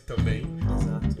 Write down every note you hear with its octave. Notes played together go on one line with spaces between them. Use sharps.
E2 A#2
D#3
E3
G1
D#3 G3
D2 G3